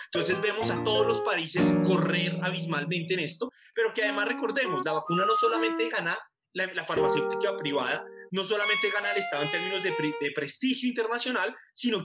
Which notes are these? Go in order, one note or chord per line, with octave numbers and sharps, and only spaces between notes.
G#4 B4 D5 D#5
G#3 G4
F2 A#2 F5 G5
D4 D#6
G#4 C5
E3 F#3 A#3 D4 D#4
C#4
F#4
G#5
D#6
E4
G4 A#4
C#6
F5
G#4
A#4